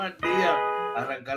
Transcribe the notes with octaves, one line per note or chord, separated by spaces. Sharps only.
G#4 B4 D#5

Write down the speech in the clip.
al día, arrancar